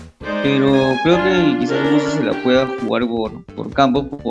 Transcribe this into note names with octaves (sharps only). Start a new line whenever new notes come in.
G#3 D#4 C5 D5
G#5
D4 F4
C#4 D4 E4 A#4 D5
G4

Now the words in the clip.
Pero creo que quizás Buzo se la pueda jugar por, por Campos,